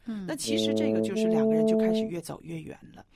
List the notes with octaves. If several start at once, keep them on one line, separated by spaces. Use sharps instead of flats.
A2
A3